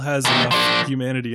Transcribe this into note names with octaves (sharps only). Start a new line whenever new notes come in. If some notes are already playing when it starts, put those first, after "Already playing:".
D#2 C3
F3 D5